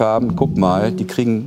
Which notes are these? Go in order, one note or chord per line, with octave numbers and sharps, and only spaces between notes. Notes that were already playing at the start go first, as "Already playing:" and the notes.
A#3
F3
D#3
F#3